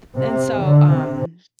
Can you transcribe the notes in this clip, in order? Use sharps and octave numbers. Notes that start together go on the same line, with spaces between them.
C3
D3
C3